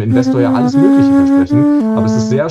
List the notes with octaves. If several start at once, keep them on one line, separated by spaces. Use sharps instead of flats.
C4
C4
C#4
C4
B3
C#4
D4
A3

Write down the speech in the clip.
Investor ja alles Mögliche versprechen, aber es ist sehr